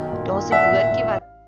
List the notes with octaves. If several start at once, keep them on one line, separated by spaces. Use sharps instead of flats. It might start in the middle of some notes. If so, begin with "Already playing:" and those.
Already playing: B1 D#3
A#2
A#2
A#2 E5 F#5
A#2
A#2